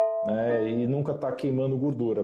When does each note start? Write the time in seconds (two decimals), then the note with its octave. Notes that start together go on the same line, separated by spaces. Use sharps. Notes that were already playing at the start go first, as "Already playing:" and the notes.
Already playing: A4 E5 A5 C6
0.50 E4 A4 D5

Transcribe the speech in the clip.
né, e nunca está queimando gordura.